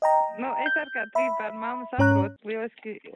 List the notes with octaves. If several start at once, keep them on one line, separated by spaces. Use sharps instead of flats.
D#5 G5 A#5
G6
E5 B5
G#2 C#4 C#5 A#5 F#6